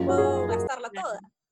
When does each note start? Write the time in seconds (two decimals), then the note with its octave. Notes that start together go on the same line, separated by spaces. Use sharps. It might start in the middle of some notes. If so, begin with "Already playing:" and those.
Already playing: F#1 F#2 F3 F4
0.09 F#4
0.18 G#4
0.49 A#4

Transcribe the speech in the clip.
puedo gastarla toda.